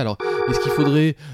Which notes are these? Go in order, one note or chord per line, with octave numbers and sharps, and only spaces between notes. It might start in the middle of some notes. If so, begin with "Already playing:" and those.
F#4 G#4 A#4 D6